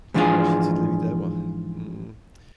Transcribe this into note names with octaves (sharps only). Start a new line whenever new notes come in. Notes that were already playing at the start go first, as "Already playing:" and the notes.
G#2 E3 F3 D4 F4 G#4